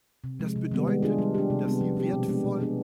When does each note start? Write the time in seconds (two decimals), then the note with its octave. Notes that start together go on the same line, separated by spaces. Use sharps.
0.24 C3
0.40 F3 G#3
0.56 C3
0.71 D#3 G3 B3
0.87 G#3
1.03 D4 F4 G#4
1.18 G3
1.35 D4 G4
1.50 C3
1.65 G3 B3
1.81 F3
1.97 C4 G4
2.13 B2
2.28 G#3 B3 D4
2.44 B2
2.60 B3 D4 G#4